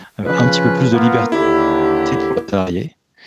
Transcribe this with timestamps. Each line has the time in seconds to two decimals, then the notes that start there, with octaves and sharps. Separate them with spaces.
0.25 C#3 F3 B4
0.91 A#3 B3 F4
1.32 D#2 D3 E4 G4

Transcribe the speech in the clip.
euh, un petit peu plus de liberté pour les salariés.